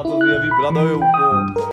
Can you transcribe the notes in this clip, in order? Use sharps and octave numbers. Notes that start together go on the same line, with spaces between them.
E4
F#6
A#1
B5
E3
G5
D#6
G2
A#4